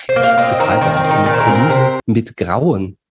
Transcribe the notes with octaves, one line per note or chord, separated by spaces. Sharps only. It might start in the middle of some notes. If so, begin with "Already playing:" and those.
C5
A#3
F5
C4 D#5
D#5
D#3 C5
D#3 C4
C4
D#3
D#4
A#2
C5
A#4
C4
A#4
C3 C5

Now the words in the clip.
ich betreibe auch Elektrolyse mit grauen